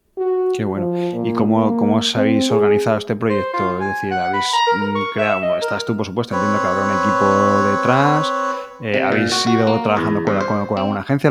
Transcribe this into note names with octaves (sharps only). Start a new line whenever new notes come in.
F#4
F3
A#2
A#3
C4
G#4
C5
F4
G#5
F#5
B5
A#5
A#4
A#4
C#6
E5
D#5
A#4
C4 B4 C#5
C3
A#2
F#4
F#4
A#3
E2
G2
C5
C4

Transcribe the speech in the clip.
Qué bueno. ¿Y cómo, cómo os habéis organizado este proyecto? Es decir, habéis mm, creado, estás tú, por supuesto, entiendo que habrá un equipo detrás, eh, ¿Habéis ido trabajando con, con, alguna agencia?